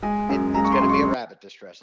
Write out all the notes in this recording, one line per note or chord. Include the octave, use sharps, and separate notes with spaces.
G#3 G#5
F#2
G#3 A#5
C#6
C6
F#2
C#6